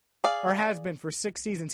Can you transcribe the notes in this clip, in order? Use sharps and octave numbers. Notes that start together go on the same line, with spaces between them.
G#4 D5 F5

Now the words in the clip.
or has been for six seasons.